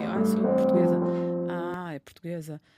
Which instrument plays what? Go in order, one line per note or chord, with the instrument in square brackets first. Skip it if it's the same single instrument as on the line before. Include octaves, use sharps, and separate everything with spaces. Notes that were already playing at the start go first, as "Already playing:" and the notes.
Already playing: [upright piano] A1
[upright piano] G2 [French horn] A3
[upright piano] A1 [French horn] C4
[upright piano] F3
C4